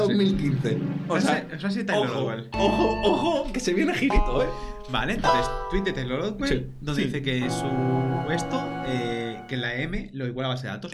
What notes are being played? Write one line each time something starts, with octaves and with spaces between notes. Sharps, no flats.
B2 D3 D#3 F3 G3 C#4
G#1 F3 A3 D5 A5
G#3
G4 A4 B4 E5
A#2 E3 A#3 C#4 F#5